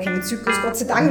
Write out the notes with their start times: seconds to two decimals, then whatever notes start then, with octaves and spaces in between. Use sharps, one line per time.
0.07 D4
0.47 G3 G#4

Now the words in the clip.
keinen Zyklus, Gott sei Dank.